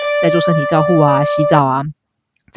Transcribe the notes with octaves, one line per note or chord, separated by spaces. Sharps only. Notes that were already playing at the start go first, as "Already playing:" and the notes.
Already playing: D5